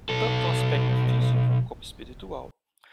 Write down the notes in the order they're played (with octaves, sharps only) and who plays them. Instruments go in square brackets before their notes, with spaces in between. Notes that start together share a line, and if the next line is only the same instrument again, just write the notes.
[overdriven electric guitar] B1 A4